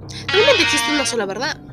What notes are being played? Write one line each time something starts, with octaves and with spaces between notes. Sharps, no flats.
C#4
D#4
F#4
A#3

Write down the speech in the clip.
¿Realmente existe una sola verdad?